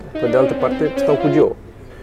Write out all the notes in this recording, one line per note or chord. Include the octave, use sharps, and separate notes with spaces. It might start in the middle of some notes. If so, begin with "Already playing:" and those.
D#4
D4
C#4
C4
B3
C4
C4
C#4
E4
F4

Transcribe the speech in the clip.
pe de altă parte, stau cu Geo,